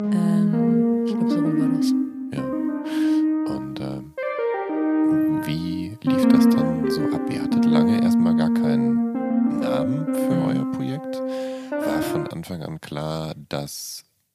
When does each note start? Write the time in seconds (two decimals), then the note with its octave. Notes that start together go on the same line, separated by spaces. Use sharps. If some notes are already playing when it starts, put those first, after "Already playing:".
Already playing: G#3
0.53 A#3
1.10 G#3
1.15 A#3
1.30 D4
1.45 D#4
1.61 C4
2.37 C4
2.53 D#4
2.68 D4
2.84 D#4
4.18 C5
4.23 D5
4.39 A#4
4.54 G4
4.69 D#4
6.07 C4
6.23 A#3
6.38 A#3
6.54 C4
6.84 G4
7.00 D4
7.16 C4
7.51 A#3
7.72 A#3
9.15 C4
9.30 A#3
9.47 D4
9.61 C4
9.77 D4
10.07 C4
11.72 D4
11.82 D#4
12.02 F4